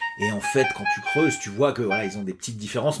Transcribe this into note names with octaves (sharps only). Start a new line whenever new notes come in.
A#5
A#5
G#5
G#5
G5
G#5
G5
G5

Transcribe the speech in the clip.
Et en fait, quand tu creuses, tu vois que, voilà, ils ont des petites différences,